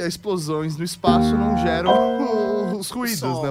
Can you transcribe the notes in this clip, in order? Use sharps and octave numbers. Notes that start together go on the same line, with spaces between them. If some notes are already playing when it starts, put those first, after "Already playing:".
D#2
A#3 C5 E5 F#5 B5 G7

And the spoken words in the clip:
as explosões no espaço não geram os ruídos, som, né?